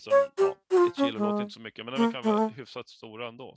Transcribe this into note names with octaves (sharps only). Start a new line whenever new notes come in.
C#5
G4
F#4
F4
C#4
G#3
A#3
A3
G#3
A3